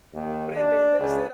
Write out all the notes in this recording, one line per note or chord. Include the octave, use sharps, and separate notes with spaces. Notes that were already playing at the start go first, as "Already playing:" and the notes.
D#2
D4
C#2